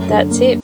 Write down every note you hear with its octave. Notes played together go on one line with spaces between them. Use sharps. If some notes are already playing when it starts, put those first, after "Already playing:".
Already playing: F#2 A3
D3
A#3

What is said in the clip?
That's it.